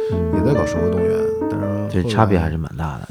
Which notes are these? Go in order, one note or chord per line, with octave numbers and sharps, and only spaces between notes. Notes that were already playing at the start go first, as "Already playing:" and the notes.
Already playing: A4
A3
D#4
D5
A3
A4
A4
D#4
D5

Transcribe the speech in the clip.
也在搞社会动员，但是这差别还是蛮大的。